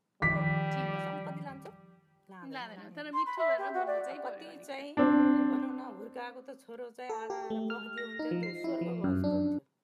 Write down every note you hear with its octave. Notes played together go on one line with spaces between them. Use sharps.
D#3 F3 G3 D6 B6
C6
B5
E5
G4
F#4
D5
C4 D4
A4
G4
A3
F6
A#6
D#4
F3
C7
E4
F3
F#2
D4